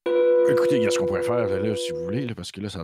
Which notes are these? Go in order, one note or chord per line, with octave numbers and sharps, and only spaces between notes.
F4 B4